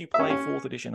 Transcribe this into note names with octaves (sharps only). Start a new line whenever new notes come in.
E5
C#4
G4
C#4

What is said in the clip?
you play fourth edition